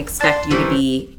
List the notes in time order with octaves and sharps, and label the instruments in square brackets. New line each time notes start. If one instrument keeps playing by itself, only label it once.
[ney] D5 [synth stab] A5 C6
[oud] D#3 E3 G3 [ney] C5